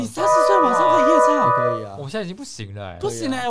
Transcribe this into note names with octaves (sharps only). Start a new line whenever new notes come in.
B4 D5 D#5